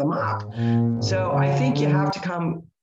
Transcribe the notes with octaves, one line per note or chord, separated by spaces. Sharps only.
G#2
A#2
G#1
C#3
D3